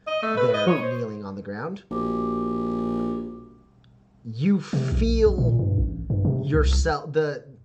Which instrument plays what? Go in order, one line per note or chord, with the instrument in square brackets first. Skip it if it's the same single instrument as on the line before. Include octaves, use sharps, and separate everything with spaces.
[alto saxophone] D#5
A3
B4
D#5
C#5
C5
[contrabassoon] A#1 [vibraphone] F#4 G4 D6
[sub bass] C3
A#1
A1
A#2
G2
A1
G2
C3
C2